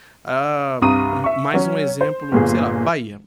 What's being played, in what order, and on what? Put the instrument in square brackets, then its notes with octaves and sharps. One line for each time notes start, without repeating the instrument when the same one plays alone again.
[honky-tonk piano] C2 G2 A#5 D#6 D#7
E5 C#6
F#3 C#4
C5
G1 A#2 G#4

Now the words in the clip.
Ah, mais um exemplo, sei lá, Bahia.